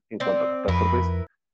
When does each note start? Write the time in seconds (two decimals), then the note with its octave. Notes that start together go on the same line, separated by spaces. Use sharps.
0.20 C4 D5
0.68 F2 E4 A#4 B4